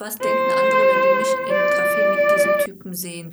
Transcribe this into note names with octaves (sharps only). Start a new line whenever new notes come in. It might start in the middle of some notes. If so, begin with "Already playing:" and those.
C5
D5